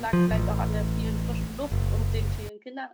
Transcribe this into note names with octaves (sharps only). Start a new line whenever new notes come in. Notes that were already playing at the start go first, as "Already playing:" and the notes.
F3
A1
F#1